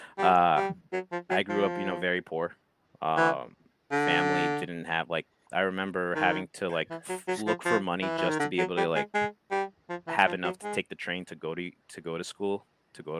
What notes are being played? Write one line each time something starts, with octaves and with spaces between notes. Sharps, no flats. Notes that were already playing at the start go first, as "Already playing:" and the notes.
G3
G3
F#3
F3
F#3
F3
E3
D3
D#3
E3
F#3
F#3
F3
F3
E3
E3
D#3
D3
F#3
G3
G#3
G#3
G3
F3
E3
F3
F#3
G#3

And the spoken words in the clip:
Uh, I grew up, you know, very poor. Um, family didn't have like I remember having to like look for money just to be able to like have enough to take the train to go to to go to school to go